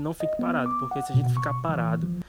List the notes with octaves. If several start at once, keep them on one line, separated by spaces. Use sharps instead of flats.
D#5
B3
D6
F#5
B2
C#6
E3
F3